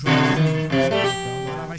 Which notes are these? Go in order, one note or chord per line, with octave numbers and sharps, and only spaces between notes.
B2 D3 F#4
D#3
E2 C3
G3 A3
G4
B2